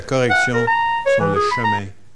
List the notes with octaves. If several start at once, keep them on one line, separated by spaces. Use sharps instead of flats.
F#5
A#4
A#5
C#5
E3
G#4
B5
A#5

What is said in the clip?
correction sont le chemin